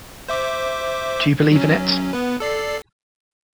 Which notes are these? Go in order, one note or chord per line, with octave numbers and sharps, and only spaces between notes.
C5 E5 D6
F#3 C#4
B3 B4
A4 D5 C7